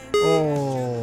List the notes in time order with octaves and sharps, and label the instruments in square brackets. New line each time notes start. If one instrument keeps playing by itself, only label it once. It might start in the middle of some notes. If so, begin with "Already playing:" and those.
[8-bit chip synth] G#4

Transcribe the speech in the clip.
ο